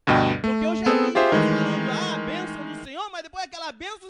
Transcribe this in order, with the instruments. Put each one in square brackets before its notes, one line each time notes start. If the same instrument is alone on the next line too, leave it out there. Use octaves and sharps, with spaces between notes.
[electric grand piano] D2 G2 B2 D#5 G5
A3
B3 C4 G#4 A4
F4 G4 G#4 C5 E5
D#3 E3 G#3 A3